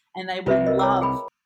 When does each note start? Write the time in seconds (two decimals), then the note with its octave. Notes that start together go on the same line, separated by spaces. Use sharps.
0.46 C2 C4 F4 B4 E5
0.66 A#4 D#5
0.79 C#5 A#5 E6
1.01 G#4 G5 B5